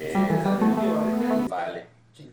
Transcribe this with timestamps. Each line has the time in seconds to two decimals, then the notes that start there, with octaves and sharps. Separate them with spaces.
0.14 G3 A3
0.30 E3
0.45 G3 B3
0.61 A3
0.77 A3
1.08 B3
1.30 A3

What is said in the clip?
Es interesante, no tiene barrica y está Vale.